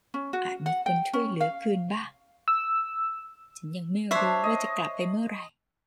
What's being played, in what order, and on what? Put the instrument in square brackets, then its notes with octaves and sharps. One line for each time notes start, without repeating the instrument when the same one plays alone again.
[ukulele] C#4
F#4
F#5
G5
C#4
F5
[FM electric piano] E6
[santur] D4 C6 [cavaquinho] C5 C#5 E5
[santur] D#5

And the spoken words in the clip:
อาจมีคนช่วยเหลือคืนบ้างฉันยังไม่รู้ว่าจะกลับไปเมื่อไหร่